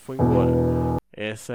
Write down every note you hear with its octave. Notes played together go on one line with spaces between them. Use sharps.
E1 E2 B2